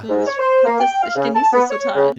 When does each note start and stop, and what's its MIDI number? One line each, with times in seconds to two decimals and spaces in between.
0.08 0.24 44
0.26 0.37 73
0.39 0.64 72
0.66 0.77 58
0.80 0.98 79
1.03 1.13 77
1.16 1.27 49
1.35 1.47 81
1.53 1.64 59
1.70 1.88 73
1.95 2.07 49